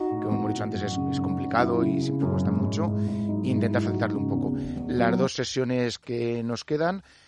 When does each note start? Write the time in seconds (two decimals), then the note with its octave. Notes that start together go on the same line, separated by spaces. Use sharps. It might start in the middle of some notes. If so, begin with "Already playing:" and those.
Already playing: D#4 F#4
0.11 A2
0.32 E3
0.54 A2
0.74 F#2
0.96 C#3
1.17 F#2
1.38 F#2
1.59 F#3 E4
1.80 C#3
2.02 C#3
2.22 F#2
2.44 G#2
2.65 G#2
2.86 G#2
3.07 G#2
3.28 F#3 D#4
3.50 G#2
3.56 E4
3.70 F#3
3.84 D#4 F#4
3.92 G#2
4.14 C#3
4.34 E2
4.56 E2
4.77 E2
4.98 F#3